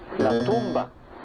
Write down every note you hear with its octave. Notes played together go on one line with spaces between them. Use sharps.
A2
A#2
B2
B2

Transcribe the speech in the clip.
la tumba.